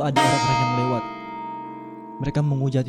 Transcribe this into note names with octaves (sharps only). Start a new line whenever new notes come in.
A#3 D#4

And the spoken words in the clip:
ada orang-orang yang lewat. Mereka menghujat